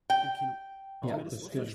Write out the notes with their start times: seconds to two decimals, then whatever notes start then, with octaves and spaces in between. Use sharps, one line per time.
0.10 G5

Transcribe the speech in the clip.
im Kino. Oh, ja, das ist